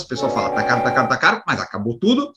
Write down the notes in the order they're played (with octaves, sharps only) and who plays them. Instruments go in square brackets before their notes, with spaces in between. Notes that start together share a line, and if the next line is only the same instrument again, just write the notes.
[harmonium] B2 D3 C#4 [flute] A4
[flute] F5
G5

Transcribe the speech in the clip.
O pessoal fala, tá caro, tá caro, tá caro, mas acabou tudo.